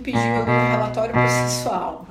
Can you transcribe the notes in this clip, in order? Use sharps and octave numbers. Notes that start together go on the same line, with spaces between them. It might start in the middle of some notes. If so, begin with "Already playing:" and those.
A#2
B2
B2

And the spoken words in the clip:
pediu ali o um relatório processual.